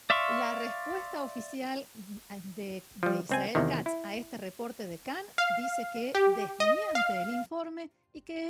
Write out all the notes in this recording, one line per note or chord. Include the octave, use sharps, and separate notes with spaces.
D5 E5 F5 C6 C#6
F3 G3
C#2 C4 G#5
E2 C3 D#3
E4
F5
G4
D#5
F5